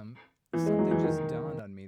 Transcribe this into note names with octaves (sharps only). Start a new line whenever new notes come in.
E3
G#3
F#3
E3
D#3